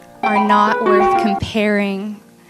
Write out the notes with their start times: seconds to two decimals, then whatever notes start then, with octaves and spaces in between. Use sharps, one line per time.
0.23 G5
0.36 B5
0.50 B5
0.67 B4
0.86 F#4
1.00 G5
1.15 F4